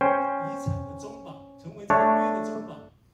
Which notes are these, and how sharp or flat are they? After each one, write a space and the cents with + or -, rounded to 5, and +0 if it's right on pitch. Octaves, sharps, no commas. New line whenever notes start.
C#4 +0 C5 +0 G5 +15
A3 +0 D4 +0 C#5 +0